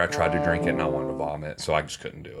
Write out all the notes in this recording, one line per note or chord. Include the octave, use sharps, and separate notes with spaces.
D3
C3 E3 C4